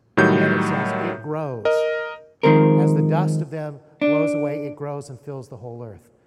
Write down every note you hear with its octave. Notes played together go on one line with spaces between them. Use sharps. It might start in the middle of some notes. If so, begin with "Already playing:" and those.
A2 D#3 F#3 G3 G6
A#4 D#5
D#3 F3 G#3 C4 A#4
D4